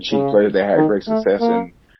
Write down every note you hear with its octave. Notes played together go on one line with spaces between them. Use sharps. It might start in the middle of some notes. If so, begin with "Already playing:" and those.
C#3
D#3
A3
A#3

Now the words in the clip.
chief players that had great success and,